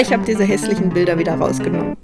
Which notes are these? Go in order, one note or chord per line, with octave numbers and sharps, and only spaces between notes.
G3
F#2
G3
D3
A3
F3
C#3
F3
G#3
C3
C3
G#3
D4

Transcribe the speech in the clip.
ich habe diese hässlichen Bilder wieder rausgenommen.